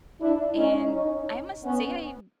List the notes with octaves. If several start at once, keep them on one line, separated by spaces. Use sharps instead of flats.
D4 E4
C#4 D#4
C#4 D#4
B3 C#4